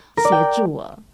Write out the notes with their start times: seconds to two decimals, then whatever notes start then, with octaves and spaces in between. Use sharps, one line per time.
0.17 A#4
0.25 D5
0.32 G5